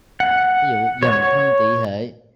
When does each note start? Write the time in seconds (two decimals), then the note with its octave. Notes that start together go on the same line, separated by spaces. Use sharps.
0.20 F#5
1.03 C#5